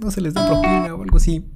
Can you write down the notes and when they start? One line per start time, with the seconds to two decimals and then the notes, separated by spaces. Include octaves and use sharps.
0.37 D4 E4
0.64 F#4